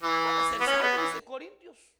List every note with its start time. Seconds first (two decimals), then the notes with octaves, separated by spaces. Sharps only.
0.03 E3
0.60 B3
0.66 C#4
0.82 B3
0.97 E3